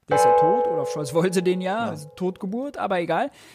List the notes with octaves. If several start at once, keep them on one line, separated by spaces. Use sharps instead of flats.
A4 B4 C5 D5 F#5 G#5